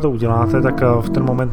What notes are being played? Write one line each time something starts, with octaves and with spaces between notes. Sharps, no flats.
G2 E4
D3 F#3 A#3 C#4
G2
D3 F#3 A#3 C#4